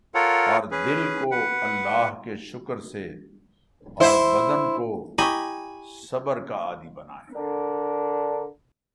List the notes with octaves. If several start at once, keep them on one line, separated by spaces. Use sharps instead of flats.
F4 A4 A#4 C#5 F#5
C#4 G#4 B4
B4 F#5
E4 C5
E4 G4 D#5 G#5 B5 C#6
D3 D4 A#4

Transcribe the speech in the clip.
اور دل کو اللہ کے شکر سے اور بدن کو صبر کا عادی بنائیں گے۔